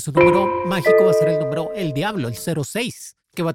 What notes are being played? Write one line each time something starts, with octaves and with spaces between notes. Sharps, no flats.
F4 C5 B5 D7
A4 D#5 B6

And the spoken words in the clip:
su número mágico va a ser el número el diablo, el 06, que va a